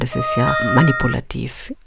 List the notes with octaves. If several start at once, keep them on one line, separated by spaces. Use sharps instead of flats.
D#5
D#6 F6 A#6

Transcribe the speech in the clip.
Das ist ja manipulativ.